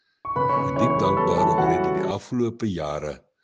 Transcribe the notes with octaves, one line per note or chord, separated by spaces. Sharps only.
C#6
C#3 B4 B5
C#5 C#6
C#3
E3 C#5 C#6
C#5 C#6
G3
B4 B5
B3 A4 A5
E3 A4 A5
E3 F#4 F#5
G3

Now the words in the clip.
En diep dankbaar omrede die afgelope jare